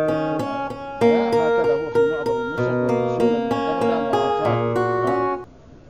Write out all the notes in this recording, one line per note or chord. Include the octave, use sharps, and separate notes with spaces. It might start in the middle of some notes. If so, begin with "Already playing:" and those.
Already playing: D#3
C#4
C#4
C#4
A#3
A#4
A#4
A#4
A#4
B2
A#3
A#3
C#4
A#3
G#4
A#2
F#4
C#4